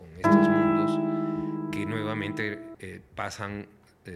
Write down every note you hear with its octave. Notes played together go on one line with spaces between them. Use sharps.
D#3 G3 G#3 E4